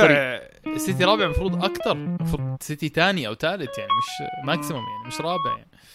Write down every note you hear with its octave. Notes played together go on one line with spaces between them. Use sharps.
D#4
C3
D#4
B4
F3
F4
E5
D3
F3
E3
C3
C#5
C#6
F#5
D3
B5
D#4
C#6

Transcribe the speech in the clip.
رابع سيتي رابع المفروض أكثر المفروض سيتي ثاني أو ثالث يعني مش maximum يعني مش رابع يعني.